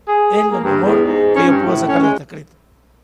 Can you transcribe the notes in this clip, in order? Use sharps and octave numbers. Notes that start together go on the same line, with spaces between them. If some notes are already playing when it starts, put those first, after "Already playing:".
G#4
G#4
A#3
G2
E2
G#2
C#4
G2
A2
C#4
G#3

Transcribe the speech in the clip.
es lo mejor que yo puedo sacar de este escrito?